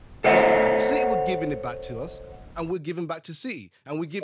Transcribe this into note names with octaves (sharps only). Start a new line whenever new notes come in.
A4 C5 C#5 D#5 F#5